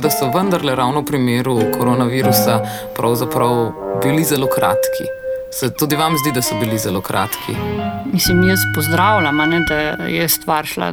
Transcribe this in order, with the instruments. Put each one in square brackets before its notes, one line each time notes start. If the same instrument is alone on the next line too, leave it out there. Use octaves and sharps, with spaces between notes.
[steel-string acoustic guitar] A#4 E5 F5 A5
D4 G4
D3 B3 G#4 C5
A2 G#3 A#4 C5 F#5 G5
[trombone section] D#3
G2
[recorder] C5
[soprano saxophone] F4
C6
F4
D#4
C#5
[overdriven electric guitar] G4
F4 B5
[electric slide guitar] F2 B2 G#4 [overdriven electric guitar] G#3
[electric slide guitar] G2 F5
[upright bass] G#2 D#4 [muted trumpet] F#5
[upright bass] D#4